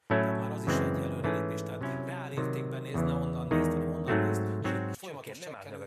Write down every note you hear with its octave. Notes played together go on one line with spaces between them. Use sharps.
A2 F#3 A3 C#4 E4
F#2 C#3 E3 G#3 C4
G#2 E3 A3 C#4 G#4
C3 F#3 C#4 E4
C3 D#3 F#3
E2 C#3 E3
E2 D#3 G#3 D#4
G#2 F#3 A3 C4 F#4
G#2 F#3 C4 F#4